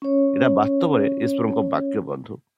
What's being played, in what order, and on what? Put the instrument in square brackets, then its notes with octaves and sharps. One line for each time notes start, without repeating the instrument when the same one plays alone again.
[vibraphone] C#4 C#5